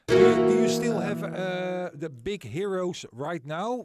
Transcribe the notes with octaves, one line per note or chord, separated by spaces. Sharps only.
E3 A#3 F#4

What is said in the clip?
Do you do you still have uh, the big heroes right now?